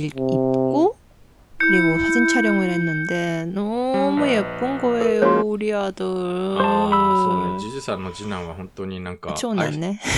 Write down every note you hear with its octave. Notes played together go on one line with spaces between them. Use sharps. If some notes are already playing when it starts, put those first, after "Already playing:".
C3
E4 G6 C#7
G3
A#1 B4 D#5
A#4
F3 A#3 C#4 F#4 C#5
C5 A5
B5 E6